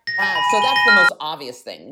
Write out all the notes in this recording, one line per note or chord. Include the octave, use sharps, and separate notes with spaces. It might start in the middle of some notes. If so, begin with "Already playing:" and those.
A#6
G#5
B5
D#7
G7
A#6
F6